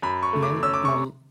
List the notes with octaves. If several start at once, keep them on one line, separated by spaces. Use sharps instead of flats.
F#2 B5
C#6
A3
D6
C#4 E6
D6
C#6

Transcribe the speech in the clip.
men man,